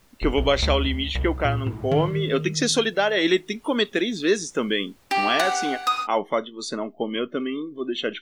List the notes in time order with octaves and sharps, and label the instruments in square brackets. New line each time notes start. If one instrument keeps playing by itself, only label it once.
[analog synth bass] E1
B1
D2
C2
A#2
A2
D#3
[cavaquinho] G4
F#5
D#6